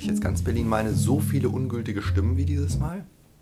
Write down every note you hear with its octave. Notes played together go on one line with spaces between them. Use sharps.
G#3 D4
D#1 A1 F2 C#4
D#2 C#4
G2 C#3 F#3 G#3
F2
B1 C3 G3 B3